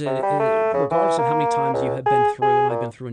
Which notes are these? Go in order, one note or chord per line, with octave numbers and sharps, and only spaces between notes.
C3
G3
A3
C#3
E3
A#3
C#2
G#4
G#4
A#2